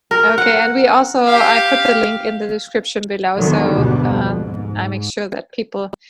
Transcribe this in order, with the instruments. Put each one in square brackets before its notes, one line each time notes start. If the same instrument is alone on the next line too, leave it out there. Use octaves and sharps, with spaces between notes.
[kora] A#4
F#5
[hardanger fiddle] G4 F5
[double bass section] E2 D3 D#3 F#3
D2 G#2 B2 G3
F2
G#2